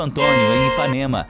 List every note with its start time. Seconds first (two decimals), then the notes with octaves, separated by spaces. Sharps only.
0.18 A#3 C5